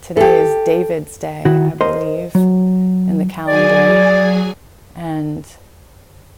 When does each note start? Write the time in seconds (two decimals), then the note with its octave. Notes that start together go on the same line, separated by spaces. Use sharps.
0.17 G4 A4
1.45 D#3 E4 F#4
1.81 A#4 C5 D#5 C6
2.35 F#3
3.47 F#3 G#4 D5 G#5